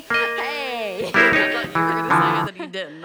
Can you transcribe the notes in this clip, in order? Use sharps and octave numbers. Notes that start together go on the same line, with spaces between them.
A#3 D#5
G3 B3 E4 A#4 C5 C#5
D#4 G4 C#5
E3
D3 E3 F3